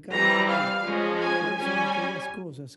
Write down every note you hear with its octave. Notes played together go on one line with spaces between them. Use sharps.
E3 G3 C4 A#5
F5
F3 G#3 C#4
G#5
G3 C#4 G#5